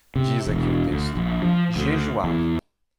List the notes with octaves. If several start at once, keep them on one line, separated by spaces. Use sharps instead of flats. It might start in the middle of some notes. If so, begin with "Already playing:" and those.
C3
E1
D2
A#1
F3
D2
E2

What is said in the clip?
diz aqui o texto: jejuavam.